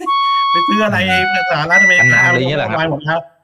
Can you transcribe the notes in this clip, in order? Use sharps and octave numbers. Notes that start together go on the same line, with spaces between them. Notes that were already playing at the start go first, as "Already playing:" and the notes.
C#6
F#5
B6